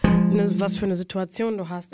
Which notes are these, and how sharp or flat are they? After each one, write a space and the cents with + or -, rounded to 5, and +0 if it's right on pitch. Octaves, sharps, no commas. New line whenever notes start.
F3 +0 G#3 -30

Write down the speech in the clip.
was für eine Situation du hast.